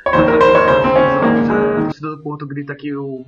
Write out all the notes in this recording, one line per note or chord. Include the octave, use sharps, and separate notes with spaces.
C#5
F1 D#2 D#3 C5
A#4
C5
C#5
C#2 C#3 C5
C4
C#4
A#1 G#2 D#3 A#3
G#3
D#3